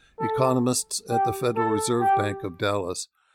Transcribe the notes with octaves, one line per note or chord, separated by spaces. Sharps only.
A4
G4
A4
G4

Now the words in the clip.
economists at the Federal Reserve Bank of Dallas,